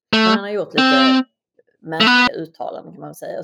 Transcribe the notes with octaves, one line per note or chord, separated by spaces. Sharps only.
A3
C4
A3
B3